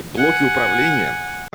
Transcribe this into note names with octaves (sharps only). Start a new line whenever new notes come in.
F#5 G#5